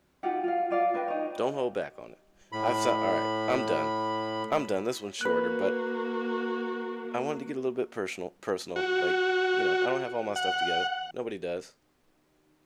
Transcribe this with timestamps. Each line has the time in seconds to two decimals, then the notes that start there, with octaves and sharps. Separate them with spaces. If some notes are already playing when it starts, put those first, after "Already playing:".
0.23 D#4 F4 G4 F#5
0.44 F4 F5
0.71 F4 D5 F5
0.94 D4 B4 D#5 G5
1.08 D#4 C#5
2.52 A2 B5
5.21 A#3 F#4 B4 F#6
8.76 F#4
10.36 F#5